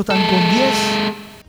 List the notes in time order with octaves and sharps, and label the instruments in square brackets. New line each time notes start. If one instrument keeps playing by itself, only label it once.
[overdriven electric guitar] G#3 A4